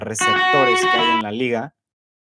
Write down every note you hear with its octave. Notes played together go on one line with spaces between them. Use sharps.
F#4
F#4
F#4
E4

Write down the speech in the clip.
receptores que hay en la liga.